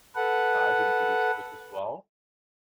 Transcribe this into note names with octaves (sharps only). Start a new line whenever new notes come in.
A4 B4 F#5